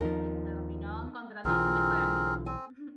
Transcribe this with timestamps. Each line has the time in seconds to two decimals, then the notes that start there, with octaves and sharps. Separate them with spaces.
0.01 D#2 F3 D#4 A#4
1.45 B1 D3 E3 C4 F4 G#4 A#4
2.46 C4 G#5